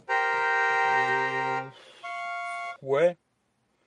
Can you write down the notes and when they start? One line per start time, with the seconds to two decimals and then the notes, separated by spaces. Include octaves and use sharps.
0.09 G4 A#4 C5 G5 A#5
2.04 F5 C#6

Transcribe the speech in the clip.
Euh, ouais.